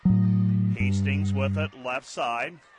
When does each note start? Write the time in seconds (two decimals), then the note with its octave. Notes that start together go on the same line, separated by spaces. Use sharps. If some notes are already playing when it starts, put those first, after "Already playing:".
0.05 A2 F#3
0.80 G2